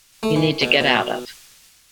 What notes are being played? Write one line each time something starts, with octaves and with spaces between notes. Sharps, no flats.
A3
E3
B2
B2